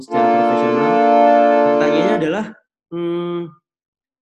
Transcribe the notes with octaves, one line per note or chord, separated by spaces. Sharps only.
A#3 D4 F4 A4